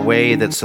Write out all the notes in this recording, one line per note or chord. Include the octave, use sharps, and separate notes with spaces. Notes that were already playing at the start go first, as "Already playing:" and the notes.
Already playing: D#3 C#4
D#3